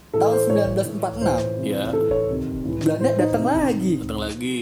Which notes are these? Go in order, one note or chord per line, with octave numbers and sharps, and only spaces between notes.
A2 E3 A4
C5
A2 E3 C#5
A2 E3
A2 E3 C5
C3 E3
A2 E3 A4
C#5
C3 D#3
A2 E3
A2 E3 C5
D#4
C3 D#3